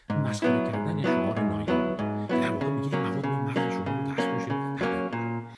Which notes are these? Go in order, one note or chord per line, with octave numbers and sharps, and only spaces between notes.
G#2
F#3 B3 E4
G#2
F#3 B3 E4
G#2
F#3 B3 E4
G#2
F#3 B3 E4
C#3
F#3 A#3 C#4
C#3
F#3 A#3 C#4
C#3
F#3 A#3 C#4
C#3
F#3 A#3 C#4
A#2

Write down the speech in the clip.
اون مسخره کردن شعار نایدا بوده که در واقع میگه این مواد مغز شما رو دستخوش تغییر می‌کنه.